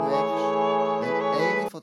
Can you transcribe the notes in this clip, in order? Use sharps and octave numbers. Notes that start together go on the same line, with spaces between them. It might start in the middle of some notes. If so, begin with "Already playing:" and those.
Already playing: E3 A3 E4 G#4
C#5
E3 A3 E4 G#4
E3 A3 E4 G#4 B4
C#5
B4